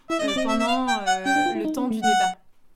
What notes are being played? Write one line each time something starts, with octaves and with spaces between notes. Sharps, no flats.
E4 E5
D#5
C#4
D5
C4 D#5
E5
E5
F5
G5
F#5
C#4 G5
D4
F4
E4
D#4
C#4
A3
A3 F#5